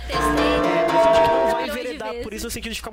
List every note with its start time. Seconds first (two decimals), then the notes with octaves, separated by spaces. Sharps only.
0.12 A#2 D3 E3 F3 A3 A#3
0.37 F2 E3 A3 D4 B4 D5
0.63 E4 F4 A#4
0.88 D#3 E3 A3 C#4 E4 A#5
1.13 G4 A#4 E5 G#5